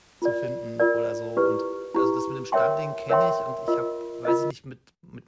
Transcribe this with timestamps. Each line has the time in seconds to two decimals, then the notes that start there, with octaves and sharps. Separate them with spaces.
0.22 F4 A#4 D5
0.80 F4 A#4 D5
1.37 E4 G4 B4
1.94 E4 G4 B4
2.52 A#4 C#5 E5 G5 C6
3.10 A#4 C#5 E5 G5 C6
3.68 F4 A#4 D#5
4.25 F4 A#4 D#5